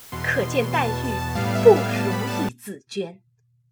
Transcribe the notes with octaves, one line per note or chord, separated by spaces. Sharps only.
E2 B2 B3 C6
A5
A5
A2 G3 B3 F5
E5
F5
A5
B5
A5